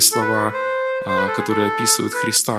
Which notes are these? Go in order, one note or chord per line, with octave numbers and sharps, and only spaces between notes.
A4
B4
C5
C5
B4
A4
G#4
A4
B4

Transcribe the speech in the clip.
слова, а, которые описывают Христа.